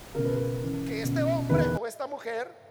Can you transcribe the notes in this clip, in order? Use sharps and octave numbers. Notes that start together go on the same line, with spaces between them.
C#2 B2 A#4
B4
A#4
C#2 C#3 E3
C#2 B2
E2 D#3 B4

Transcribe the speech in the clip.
que este hombre o esta mujer,